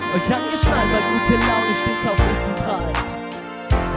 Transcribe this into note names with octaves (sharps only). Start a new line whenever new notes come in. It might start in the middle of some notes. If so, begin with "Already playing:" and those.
Already playing: F4
D#4
F4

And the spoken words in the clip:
Euch angeschnallt, weil gute Laune stets auf Wissen prallt.